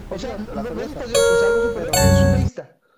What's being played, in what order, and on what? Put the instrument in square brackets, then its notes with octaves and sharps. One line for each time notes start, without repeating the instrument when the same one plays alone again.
[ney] A#4 [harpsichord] C#5
[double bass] C2 F#2 [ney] C#5 [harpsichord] F#5 A5